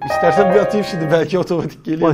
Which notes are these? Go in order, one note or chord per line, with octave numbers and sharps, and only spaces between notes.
G#5
D#5 G5
D#5 G5
C#5 F5
C5 D#5